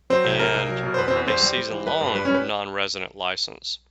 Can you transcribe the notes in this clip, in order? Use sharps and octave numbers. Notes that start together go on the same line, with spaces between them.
F#3 C4 C5
C2
C2 A#4
C2
F#3
B2
C5
E2 B4
C4 C5
E2 B4
G3 C4 C5
G3
G3
E3
G3 B4
G2
G3 B4
C#4 C#5
G3 B4